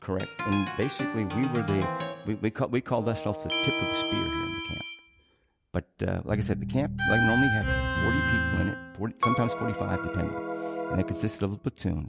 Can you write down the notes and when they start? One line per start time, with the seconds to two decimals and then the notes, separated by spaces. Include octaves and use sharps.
0.20 A#4
0.39 F4
0.52 G#5
0.66 F#4
0.82 G4
0.99 D4
1.30 D#3
1.43 D#3
1.55 A#3
1.68 E3
1.81 C4
2.00 C#5
2.96 D#3
3.50 E4 D7 G7
6.31 D#1 G3
6.99 G5
7.64 D#1 C2 C4 C5
7.95 E2 A2
9.23 E3 G#3 E4 B4 F5 C#6